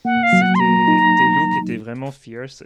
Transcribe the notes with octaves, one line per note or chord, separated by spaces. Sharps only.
A#3 F#5
F5
F#3
F#5
C6
A#3 A#5
D#4